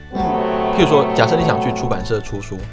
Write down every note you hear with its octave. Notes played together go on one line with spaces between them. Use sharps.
C3 F#3 A3 B3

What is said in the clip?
嗯。譬如说，假设你想去出版社出书，